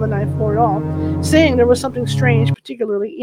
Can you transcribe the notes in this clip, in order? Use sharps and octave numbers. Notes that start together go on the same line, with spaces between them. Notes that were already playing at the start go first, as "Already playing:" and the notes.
Already playing: F2 C#3
D#3
F2 C#3
G#2 C#3